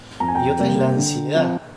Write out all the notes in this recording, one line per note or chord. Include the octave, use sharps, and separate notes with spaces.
F2 A#5
G#5
G5 A#5
C3 G3 A#3
D3
F3 C4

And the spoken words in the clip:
y otra es la ansiedad.